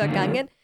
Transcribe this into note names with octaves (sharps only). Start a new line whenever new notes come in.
D3 D#3 F#3 A#3